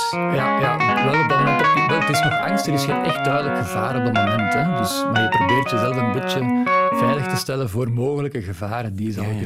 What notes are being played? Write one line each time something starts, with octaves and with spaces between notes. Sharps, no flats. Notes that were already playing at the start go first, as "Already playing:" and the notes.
Already playing: A#4
F3
G#3 C#4
D#3 G#4
F#4
G#3 B3
G#4
D#3 A#4
F#4
G#3 B3
F4
B4
D#3 C#5
F#4
G#3 C#4 B4
D#5
D#3 F5
F#5
F5
G#3 C#4
C#3
F#3 B3
D#5
C#3 F5
F#3 B3
F#3
B3
F#3 F5
D#5
B3 F5
F#3
C#4
F#3 F#5
A#5
C#4
B5
F#3 D#5
B3
F#3
B3
F#3 C#5
A#3 C#4
F#3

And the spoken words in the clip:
Ja, ja, wel op dat moment heb je... Wel, het is nog angst, er is geen echt duidelijk gevaar op dat moment. Hè. Dus, maar je probeert jezelf een beetje veilig te stellen voor mogelijke gevaren die zouden Ja, ja.